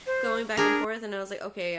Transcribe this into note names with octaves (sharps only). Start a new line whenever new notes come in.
C5
D4 G#4 A#4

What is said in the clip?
going back and forth, and I was like, okay.